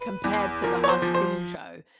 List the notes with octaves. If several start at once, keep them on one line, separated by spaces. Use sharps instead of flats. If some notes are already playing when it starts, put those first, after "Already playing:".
Already playing: B4
E2
F3 A#4
C#5
C5
F3
C5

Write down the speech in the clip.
compared to the unseen show